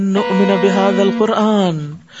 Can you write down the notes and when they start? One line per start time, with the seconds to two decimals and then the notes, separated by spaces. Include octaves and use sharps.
0.17 A#3 B4 A#5